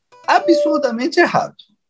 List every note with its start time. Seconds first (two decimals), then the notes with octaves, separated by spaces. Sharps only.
0.12 B4
0.24 E4
0.35 D5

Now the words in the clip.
absurdamente errado.